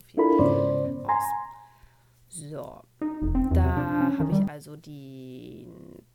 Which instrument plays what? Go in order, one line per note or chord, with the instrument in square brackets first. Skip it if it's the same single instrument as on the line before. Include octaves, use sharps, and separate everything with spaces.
[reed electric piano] D4 E4 F4 A4 A#4 B5
G#2 C#3 B3 C#4 C5 D5
G#5 A#5 C6
[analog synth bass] D#4
F1
C4
E2
C3
D4
C#4
D#3
G3